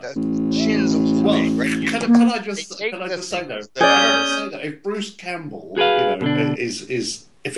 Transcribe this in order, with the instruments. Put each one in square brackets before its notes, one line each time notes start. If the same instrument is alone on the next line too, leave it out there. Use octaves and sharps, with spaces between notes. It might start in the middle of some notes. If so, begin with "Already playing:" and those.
[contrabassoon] A1
[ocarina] A#3
[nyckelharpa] C#4 D#6 [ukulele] G#4 D5 [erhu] G6
[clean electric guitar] F#4 G#4 A#4 B4 F5
B2 D3 D4